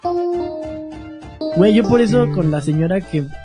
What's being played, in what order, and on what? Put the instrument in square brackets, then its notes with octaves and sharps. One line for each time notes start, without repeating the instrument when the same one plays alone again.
[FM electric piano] F4
D#4
D#4
G4
D3